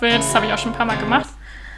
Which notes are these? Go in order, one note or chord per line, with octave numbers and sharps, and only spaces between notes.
C#3 E3 A3 E4
F#4
F4
C3 D#3 G#3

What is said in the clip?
will. Das habe ich auch schon ein paar Mal gemacht.